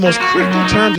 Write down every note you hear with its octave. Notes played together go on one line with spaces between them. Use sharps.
A#3
F#4
F#2
F#3
D#4
D#4